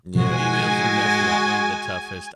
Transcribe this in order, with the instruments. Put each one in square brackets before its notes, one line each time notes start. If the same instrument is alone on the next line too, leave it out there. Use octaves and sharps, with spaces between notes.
[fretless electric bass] B2 F3 [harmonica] G#3 F#4 [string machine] G#5